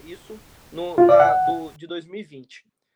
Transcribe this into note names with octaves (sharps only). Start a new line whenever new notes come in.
F4
D5
F#5